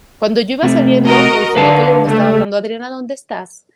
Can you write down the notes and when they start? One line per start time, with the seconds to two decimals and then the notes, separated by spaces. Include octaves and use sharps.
0.63 C3 A3
1.07 F#4 A#4 D#5
1.55 D3 B4 F5 A5
2.07 C#2 A3